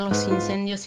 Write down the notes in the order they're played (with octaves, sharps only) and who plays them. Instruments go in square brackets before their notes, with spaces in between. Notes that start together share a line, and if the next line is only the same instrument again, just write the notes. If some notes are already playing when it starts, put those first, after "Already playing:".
[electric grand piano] G#2 [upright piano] B4
[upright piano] F4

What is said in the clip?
los incendios